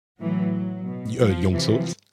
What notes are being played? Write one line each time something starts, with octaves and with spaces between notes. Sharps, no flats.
A2 E3 F#3
B2
F3
C3 E3 F3